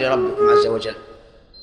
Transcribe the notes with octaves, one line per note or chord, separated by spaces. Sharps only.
F#4
G4
G#4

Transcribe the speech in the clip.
ربكم عز وجل.